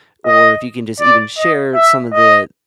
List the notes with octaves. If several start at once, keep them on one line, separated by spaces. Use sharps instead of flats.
D#5
D5
D#5
E5
D#5